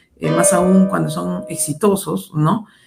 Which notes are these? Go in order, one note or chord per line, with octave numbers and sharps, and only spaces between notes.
D#4 B4 D5